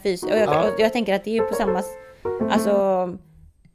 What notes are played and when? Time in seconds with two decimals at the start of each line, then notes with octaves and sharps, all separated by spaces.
0.22 D#4 F#4
0.37 F#4 A#4
0.51 A#4 C#5
0.65 A#4 C#5
0.80 A4 C5
1.38 A4 C5
1.52 A#4 C#5
1.67 A4 C5
2.25 F#4 A#4
2.40 A3 C4
2.54 A3 C4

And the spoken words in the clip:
fys, och jag, Ja. och jag tänker att det är ju på samma, alltså